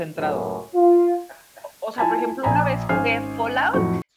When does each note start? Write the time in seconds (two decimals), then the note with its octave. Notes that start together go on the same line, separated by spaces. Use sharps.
0.17 C#2 F#2 A2
0.75 F4
1.98 E4 F4 G#5 A5 B5
2.43 A#1 D5 G#5 A#5 B5
2.89 G#1 C#4 C5 G#5 F6 C7
3.73 F2 A2 F#3 F#4 C#6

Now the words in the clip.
entrado? O sea, por ejemplo, una vez jugué Fallout